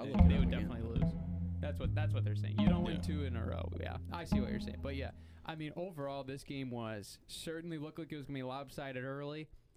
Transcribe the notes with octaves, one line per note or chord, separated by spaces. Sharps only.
G#3
E2 F3
E2
E2
F2 E3
G#2
G#3
F2 F3
E2 G#3